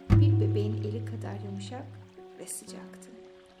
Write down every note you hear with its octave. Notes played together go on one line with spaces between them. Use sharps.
G#2 E4